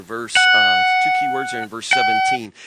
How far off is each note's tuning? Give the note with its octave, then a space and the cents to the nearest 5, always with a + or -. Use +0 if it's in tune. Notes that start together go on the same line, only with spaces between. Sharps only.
F#5 +0
F#5 +45